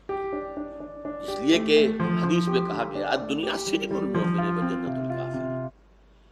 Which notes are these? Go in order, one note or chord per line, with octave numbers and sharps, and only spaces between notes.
G4
D4
D4
D4
D4
G4
A3
A3
F3
F3
G4
D3
D4
A3
G4
G3
G3
F3
F4
C4
C3
F4
C3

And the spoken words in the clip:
اس لیے کہ حدیث میں کہا گیا دنیا سجن المومن و جنت الکافر۔